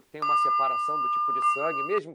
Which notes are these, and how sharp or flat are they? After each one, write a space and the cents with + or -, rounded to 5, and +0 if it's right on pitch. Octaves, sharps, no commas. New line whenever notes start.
D6 +40
D6 +30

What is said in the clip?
que tenha uma separação do tipo de sangue, mesmo